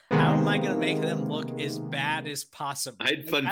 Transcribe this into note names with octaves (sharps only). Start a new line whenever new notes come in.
C3 D#3 G#3 A#3 B3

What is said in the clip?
How am I going to make them look as bad as possible?" I had fun